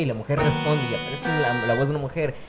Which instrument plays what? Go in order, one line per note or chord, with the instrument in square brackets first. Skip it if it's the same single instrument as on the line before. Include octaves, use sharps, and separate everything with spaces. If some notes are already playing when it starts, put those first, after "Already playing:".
[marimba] D#3 F#3 A#3 [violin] B3 [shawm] F#4 [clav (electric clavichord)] A#4
[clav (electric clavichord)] B3 [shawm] G4 [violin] A#4